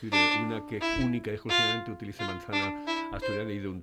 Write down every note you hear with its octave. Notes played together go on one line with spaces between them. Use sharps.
D4
E4
F4
F4
D4
E4
C5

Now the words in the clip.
decir, una que única y exclusivamente utilice manzana asturiana y de un